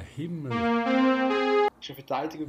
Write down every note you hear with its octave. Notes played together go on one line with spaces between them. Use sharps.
A#3
C4
G#4